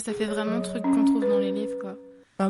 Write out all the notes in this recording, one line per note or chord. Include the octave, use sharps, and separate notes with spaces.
G#4
C#5
F#3
C#5
C#4
C#4
B4